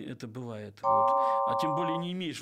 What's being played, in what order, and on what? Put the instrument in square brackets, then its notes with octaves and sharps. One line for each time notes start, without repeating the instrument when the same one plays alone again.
[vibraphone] C#5 G5 A#5 C6 D6